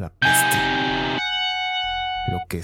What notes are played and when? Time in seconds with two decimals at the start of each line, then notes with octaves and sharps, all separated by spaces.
0.22 C3 D#4 G#5 G6
1.18 F#5